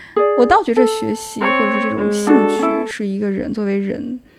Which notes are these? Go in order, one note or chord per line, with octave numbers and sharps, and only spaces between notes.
G#4 D5
A4
C4 C#5
G#3
D4 F#4 A4
C#4 E4